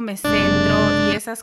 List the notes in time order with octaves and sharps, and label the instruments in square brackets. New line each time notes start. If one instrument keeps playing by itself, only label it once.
[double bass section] F#1 C3 G#3 [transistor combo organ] D4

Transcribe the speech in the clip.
me centro y esas